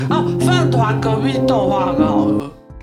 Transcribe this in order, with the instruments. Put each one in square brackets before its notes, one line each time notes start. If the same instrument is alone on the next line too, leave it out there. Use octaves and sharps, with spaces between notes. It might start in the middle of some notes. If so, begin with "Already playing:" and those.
Already playing: [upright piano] C3
F3
C3
C#3
C#3
C4
C#4
G#2